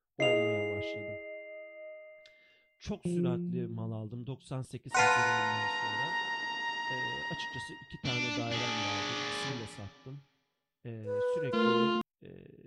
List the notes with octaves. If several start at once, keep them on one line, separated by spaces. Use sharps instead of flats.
E4 G#4 D#5 F5 C7 F7
F3
F4 B4 F#5 A5 A#5 C6
D4
D4 G#4
B4
A3 F4 A#4